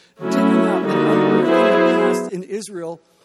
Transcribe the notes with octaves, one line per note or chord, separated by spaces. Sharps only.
F#3 A3 C#4 E4
D3 G3 A#3 D#4 F#4
F#3 B3 E4 G#4 C5